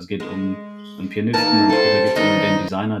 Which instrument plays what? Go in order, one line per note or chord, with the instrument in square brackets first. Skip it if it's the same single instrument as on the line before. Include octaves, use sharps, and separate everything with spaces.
[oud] G#3
[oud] E3 A#3 D#4 [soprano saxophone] A5
[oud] G3 C4 [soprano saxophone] A4
[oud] D#3 E3 D4 [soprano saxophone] D#4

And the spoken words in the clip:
es geht um einen Pianisten und später geht es um den Designer,